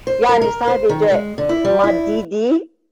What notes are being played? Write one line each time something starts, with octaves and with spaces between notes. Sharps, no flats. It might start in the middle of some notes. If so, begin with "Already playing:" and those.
C5
A#4
A#4
C5
D#3
G#3
D3
E4
G3
E4